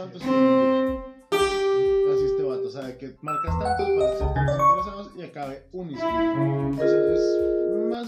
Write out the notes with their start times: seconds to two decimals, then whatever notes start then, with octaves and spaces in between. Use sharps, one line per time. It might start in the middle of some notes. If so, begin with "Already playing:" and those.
0.22 C4
1.32 G4
3.28 E6
3.47 E2
3.65 F#5
3.79 G4
4.01 D#5
4.21 C#2
4.36 C#3
4.48 D5
4.59 C#6
5.96 E4
6.32 C#3
6.78 F4 G#4 A#4 D#5